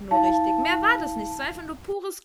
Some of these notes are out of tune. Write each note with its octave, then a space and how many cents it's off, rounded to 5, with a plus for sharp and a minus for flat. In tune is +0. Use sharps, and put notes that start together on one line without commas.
E4 -40 F5 -20 A5 +0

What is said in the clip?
nur richtig. Mehr war das nicht. Es war einfach nur pures